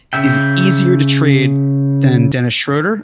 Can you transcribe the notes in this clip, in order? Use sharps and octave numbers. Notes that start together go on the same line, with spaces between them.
C#3 E5 G5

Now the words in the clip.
is easier to trade than Dennis Schroeder.